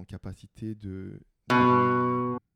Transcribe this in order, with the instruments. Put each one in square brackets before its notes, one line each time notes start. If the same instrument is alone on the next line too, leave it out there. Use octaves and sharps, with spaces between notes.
[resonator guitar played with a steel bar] B2